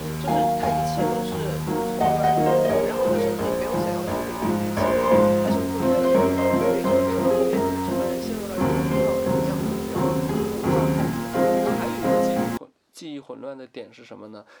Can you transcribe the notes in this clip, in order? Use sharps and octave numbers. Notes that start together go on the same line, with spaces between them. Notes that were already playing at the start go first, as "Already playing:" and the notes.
Already playing: D#2
D#3 F#3 A#3 F5 G#5
D#2 F5 G#5
D#3 F#3 A#3
D#2
D#3 F#3 A#3
D#2 D#5 F#5
D#5 F#5
D#3 F#3 A#3
C5 D#5
D#5
A#1 A#4 C#5
C5
G#2 F3
A#4 C#5
A#1 C5
G#2 F3
A#1
G#2 F3
A#1 C#5
C5
A#4
C5
G#2 F3
F#2
F3 C4
C5
F#2 A#4 C#5
C5 D#5
F3 C4
A#4 C#5
F#2 C5
A#4
F3 C4
G#4
F#2 A#4
F3 C4
F1
D#2 C#3 F#3 C4
F1 C5
D#2 C#3 F#3 C4
F1
D#2 C#3 F#3 C4
F1 G#4
D#2 C#3 F#3 C4
A#2
F3 G#3 C4 F4
G#4
A#2 A#4
F3 G#3 C4 F4
A#2